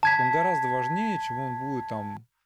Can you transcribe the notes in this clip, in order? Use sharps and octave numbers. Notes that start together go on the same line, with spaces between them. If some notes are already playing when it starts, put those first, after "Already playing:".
A5 G#6 B6